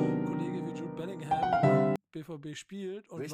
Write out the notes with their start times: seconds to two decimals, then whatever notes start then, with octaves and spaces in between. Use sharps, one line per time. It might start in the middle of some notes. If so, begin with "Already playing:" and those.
Already playing: C3 D#3 F#3 B3 D4 A#4
1.31 G5
1.43 F#5
1.53 F5
1.63 D3 G3 C4 E5